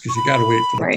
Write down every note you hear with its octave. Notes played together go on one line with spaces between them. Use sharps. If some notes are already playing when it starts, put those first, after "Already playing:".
C#6
B5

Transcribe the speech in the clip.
because you got to wait for the right.